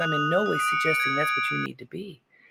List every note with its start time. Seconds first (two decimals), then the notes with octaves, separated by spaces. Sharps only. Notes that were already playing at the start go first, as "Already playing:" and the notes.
Already playing: D#6 F#6 F7
0.46 D#6 F#6
0.60 D7
0.72 C#7
0.86 D7
1.00 G#6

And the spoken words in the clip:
I'm in no way suggesting that's what you need to be.